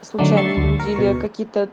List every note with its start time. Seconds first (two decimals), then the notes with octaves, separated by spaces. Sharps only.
0.19 D3 D#3 F#3 A3 D4
0.37 E5 C#6 A6 C7
0.57 D2
0.80 A#4
0.96 B2 C#6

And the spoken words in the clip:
случайные люди или какие-то